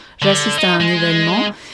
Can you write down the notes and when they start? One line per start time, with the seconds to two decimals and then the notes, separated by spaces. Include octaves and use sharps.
0.22 D3
0.58 D#4
0.80 G#3